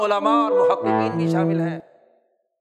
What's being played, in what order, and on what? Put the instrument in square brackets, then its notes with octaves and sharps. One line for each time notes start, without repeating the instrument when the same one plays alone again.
[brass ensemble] D4
B4
A2
E3